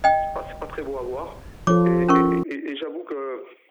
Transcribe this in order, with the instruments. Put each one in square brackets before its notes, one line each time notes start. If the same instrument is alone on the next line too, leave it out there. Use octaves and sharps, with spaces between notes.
[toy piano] D#5 G5
[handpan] F3 F4 A4 [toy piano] C#5 D6
[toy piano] C#4 A#4 C#6